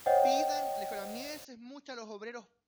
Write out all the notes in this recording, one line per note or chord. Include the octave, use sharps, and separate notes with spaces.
C5 C#5 D#5 F#5 G5